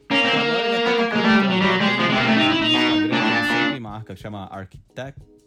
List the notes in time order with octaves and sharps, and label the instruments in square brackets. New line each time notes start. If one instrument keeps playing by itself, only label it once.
[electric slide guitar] A#3 [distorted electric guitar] C#4
[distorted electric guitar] C4
A#3
[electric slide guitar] B3
A#3
G#3
[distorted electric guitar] A#3
[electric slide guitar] G3 [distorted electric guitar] A3
[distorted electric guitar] G3
F#3
[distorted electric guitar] F#3 [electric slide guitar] G3
[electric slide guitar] G3 [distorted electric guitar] G#3
[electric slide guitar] F3 [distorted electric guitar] G#3
[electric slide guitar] C3 [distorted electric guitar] G#3
[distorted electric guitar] A#3
[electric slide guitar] C3
[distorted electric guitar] A3
[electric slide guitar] C3 [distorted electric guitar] D#4
[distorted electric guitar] E4
D#4
[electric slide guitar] B2
[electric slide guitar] A#2 [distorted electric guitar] D4
[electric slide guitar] A2
A#2
A#2